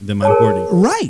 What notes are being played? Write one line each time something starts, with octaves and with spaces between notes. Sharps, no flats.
G#4 A#4 C#5 A5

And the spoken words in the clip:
the minority. right